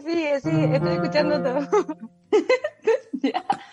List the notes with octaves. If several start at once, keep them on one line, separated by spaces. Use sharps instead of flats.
D#3
F3
F3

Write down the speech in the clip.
sí, sí, estoy escuchando todo. ya,